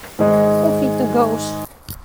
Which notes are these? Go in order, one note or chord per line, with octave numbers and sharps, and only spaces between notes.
G#2 D#3 G#3 D#4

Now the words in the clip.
koffie to go's